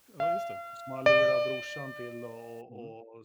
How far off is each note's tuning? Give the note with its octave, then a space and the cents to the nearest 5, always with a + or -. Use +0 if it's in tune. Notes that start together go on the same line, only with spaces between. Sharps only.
F5 -40
D5 +25